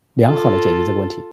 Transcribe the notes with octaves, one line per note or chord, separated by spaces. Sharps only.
F4 A4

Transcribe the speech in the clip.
良好的解决这个问题。